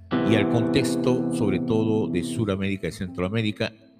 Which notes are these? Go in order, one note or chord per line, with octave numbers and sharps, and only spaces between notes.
E2 C3 E3